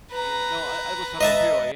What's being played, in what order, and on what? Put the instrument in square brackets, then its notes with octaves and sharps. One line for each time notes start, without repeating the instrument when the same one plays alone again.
[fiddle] B4 A#5
[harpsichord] D#5 E5 A5